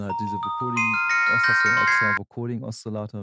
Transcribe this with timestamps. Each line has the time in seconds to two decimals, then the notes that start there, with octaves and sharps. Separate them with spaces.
0.10 A#5
0.27 A#5
0.43 D#6
0.60 D#6
0.76 C6 C7 D#7
0.94 F6
1.10 F6 A#6 C#7
1.26 F6
1.44 C6 G6 A#6
1.60 F6
1.66 A#6 C#7
1.77 C6
1.87 G#6 C7
1.94 F6